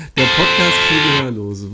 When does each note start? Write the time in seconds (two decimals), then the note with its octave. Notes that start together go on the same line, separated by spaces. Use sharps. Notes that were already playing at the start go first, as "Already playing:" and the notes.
0.18 A4 C5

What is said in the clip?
der Podcast für Gehörlose.